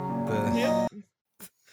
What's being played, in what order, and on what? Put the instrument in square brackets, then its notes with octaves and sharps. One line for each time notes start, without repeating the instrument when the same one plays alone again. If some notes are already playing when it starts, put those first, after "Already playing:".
Already playing: [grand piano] C#3 F#3
A#2
F#3
A#2
F#3 D#5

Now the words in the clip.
The Yep.